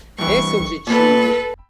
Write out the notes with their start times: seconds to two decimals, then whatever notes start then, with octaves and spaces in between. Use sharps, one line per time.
0.18 G2 E3 C#6
0.87 A#2 B3 A4 B4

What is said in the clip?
Esse objetivo